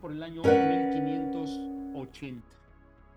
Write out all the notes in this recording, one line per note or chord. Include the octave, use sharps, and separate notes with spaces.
C#4 A#4 B4 D5 F#5